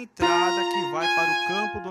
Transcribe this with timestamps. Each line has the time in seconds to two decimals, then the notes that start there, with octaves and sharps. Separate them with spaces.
0.22 F4 A#5
1.02 G#5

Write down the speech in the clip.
entrada que vai para o campo do